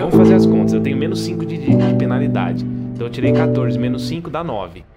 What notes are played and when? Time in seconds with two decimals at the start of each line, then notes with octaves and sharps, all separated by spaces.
0.12 A2 E3 A3 G4
1.68 B2 G3 D4
3.23 B2 B3 D4 A4